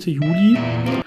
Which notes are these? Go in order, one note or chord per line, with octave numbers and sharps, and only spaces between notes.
E5
E2 A#2
C3 D#3 F3 A#3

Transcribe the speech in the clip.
Juli.